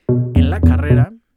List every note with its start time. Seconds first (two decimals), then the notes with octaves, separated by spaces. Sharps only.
0.09 B2
0.36 E2
0.63 E2
0.90 B2